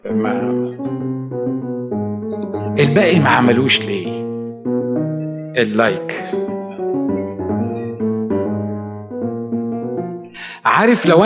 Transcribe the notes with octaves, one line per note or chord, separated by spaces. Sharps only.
A2 A3
B2 B3
B2 B3
C#4
C3 C4
C3 C4
B2 B3
C3 C4
B2 B3
G#2 G#3
A3
G#3
G3
G#2 G#3
G#3
A3
A#2 A#3
A#2 A#3
G#2 G#3
D3
G#2 G#3
A2 A3
A#2 A#3
B2 B3
B2 B3
D#3 D#4
E3 E4
F#3 F#4
G3 G4
G3 G4
F#3 F#4
C#3 C#4
G2 G3
F#2 F#3
G#2 G#3
A#2 A#3
A#2 A#3
A2 A3
G2 G3
G#2 G#3
B3
A#2 A#3
A#2 A#3
A#3
B2 B3
F3 F4
D#3 D#4